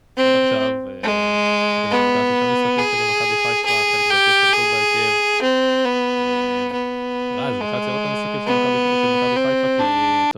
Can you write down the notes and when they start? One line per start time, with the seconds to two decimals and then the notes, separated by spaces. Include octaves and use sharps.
0.17 C4
1.04 G#3
1.91 B3
2.79 G#4
3.66 G#4
4.10 G4
4.54 G#4
5.42 C4
5.85 B3
6.73 B3
7.61 G#3
8.47 B3
9.36 C4
9.79 D4